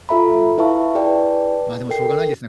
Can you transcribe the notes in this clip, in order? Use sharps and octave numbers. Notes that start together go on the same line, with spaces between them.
F4 A4 E5 A#5 B5
E4 B4 E5 F5 A5 C#6
E4 G#4 B4 D5 G5 A5
A4 A#4 G5 C7